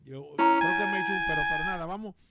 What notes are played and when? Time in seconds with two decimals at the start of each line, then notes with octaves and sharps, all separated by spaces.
0.39 C#4 E4 A#5
0.61 G#5